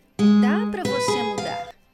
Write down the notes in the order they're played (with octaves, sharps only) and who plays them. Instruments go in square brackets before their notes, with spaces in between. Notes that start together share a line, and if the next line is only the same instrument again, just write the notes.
[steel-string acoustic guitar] G#3
B4
G#4
F5